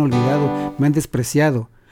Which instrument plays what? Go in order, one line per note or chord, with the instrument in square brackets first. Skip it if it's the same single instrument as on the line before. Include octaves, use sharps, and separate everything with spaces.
[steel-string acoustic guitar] D3 G3 B3 D4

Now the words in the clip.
olvidado, me han despreciado,